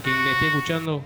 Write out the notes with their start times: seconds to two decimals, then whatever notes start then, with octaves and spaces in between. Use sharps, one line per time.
0.05 F#4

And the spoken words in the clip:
quien esté escuchando,